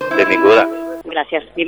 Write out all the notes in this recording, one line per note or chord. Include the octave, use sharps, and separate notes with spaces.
C5
E4
E4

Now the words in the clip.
benvinguda. Gracias,